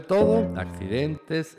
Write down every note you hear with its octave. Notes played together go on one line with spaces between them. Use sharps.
F2 C#5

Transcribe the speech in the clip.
todo, accidentes,